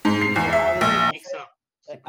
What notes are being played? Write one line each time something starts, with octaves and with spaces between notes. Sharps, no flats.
G#2
C7
E2
E5
A#1